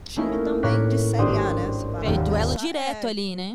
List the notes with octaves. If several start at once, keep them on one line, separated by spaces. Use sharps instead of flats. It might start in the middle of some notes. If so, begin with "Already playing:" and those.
A3 A#3 C#4 D#4 E4 A#4
A2 A#4 C#5 D6 F#6 B6
G#1 D4 G4 C5 D#6
D#1 D#2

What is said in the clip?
time também de Série A, né? Você parar É, pra duelo pensar, direto é, ali, né?